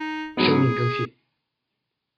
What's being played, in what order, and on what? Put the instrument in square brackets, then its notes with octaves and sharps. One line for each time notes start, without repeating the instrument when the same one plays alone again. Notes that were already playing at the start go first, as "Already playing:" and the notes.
Already playing: [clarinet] D#4
[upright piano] G#2 F#3 B3 [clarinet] G#4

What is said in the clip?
生命更新。